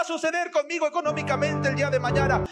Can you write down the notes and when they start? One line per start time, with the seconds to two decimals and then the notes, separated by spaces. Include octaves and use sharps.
1.05 G2 D3
2.05 C2 G2 D3 F#3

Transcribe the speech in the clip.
a suceder conmigo económicamente el día de mañana?